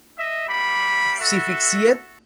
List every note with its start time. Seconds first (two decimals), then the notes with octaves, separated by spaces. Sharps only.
0.19 D#5 E5
0.48 G3 A#3 B5
1.20 F#4 A4 E5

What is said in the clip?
si Fixiet,